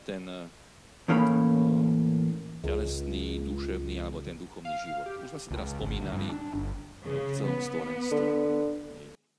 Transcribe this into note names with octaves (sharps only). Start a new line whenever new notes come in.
E2 A2 A#3 C#4 C#5 B5
C#2
F5
G4
C#2
G#1
D2
G2
D4
G1
C#3
B3
D3